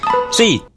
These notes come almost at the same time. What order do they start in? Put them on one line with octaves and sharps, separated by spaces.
D#6 A5 B5 B4